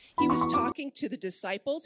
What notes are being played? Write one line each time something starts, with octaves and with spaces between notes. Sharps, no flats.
E3 B3 E4 B5
C#6
C#6
D6